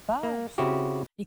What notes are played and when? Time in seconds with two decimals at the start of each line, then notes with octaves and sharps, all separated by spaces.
0.23 A#3
0.58 C#3 C4 E4 F#4 G4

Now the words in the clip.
pas. Les